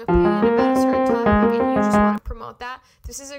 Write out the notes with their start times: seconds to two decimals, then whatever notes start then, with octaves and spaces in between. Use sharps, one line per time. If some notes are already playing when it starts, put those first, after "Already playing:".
0.08 F3
0.25 G#3
0.42 A#3
0.59 C4
0.76 C4
0.93 C4
1.09 A#3
1.26 G#3
1.42 A#3
1.60 C4
1.76 G#3
1.93 G#3